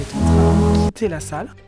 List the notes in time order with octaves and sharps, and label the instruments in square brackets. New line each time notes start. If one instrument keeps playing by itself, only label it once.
[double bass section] E2 G#3